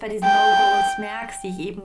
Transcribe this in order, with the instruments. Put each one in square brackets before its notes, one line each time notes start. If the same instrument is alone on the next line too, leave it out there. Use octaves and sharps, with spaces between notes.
[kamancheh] G5